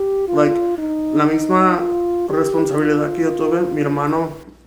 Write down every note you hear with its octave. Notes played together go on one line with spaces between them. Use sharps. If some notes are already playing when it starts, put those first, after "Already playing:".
Already playing: G4
F4
D#4
D#4
F4
G4
F4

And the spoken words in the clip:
Like la misma responsabilidad que yo tuve, mi hermano